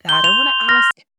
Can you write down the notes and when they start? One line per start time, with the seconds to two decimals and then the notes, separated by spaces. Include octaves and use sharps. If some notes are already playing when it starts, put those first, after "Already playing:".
0.08 C6 G6 G7
0.24 F7
0.68 C6 F6 A#6